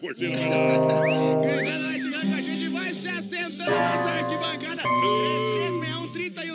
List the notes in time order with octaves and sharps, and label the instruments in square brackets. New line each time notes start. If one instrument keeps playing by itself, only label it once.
[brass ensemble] C3 D#3
[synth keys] G3
[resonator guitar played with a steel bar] B2 F3 G#3 F4 G#4 D5
[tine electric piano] B2 D5 C6 C#7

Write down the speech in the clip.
porteira, vai lá. Gurizada vai chegando com a gente, vai se assentando na nossa arquibancada. 3361